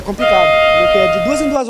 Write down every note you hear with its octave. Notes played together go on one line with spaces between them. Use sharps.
D#5 F5